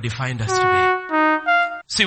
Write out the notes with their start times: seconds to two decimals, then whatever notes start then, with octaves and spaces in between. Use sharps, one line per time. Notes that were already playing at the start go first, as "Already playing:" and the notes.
0.49 F#4
1.11 D#4
1.47 F5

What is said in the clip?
defined us to be. See,